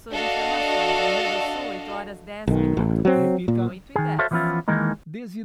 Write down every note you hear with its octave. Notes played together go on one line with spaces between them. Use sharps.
D4 F#4 A4 D5 D#5 F5
B1 D#3
A1
F#3 C4
A#2
D#3 G#4
F#4 A4 C5 C#5 E5 F5
E3 F3 B3 C#4 E4 F4
D#3 E3 G#3 A#3 D#4